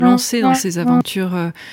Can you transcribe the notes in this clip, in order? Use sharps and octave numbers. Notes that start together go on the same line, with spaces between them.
B3
C4
B3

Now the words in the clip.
lancer dans ces aventures euh,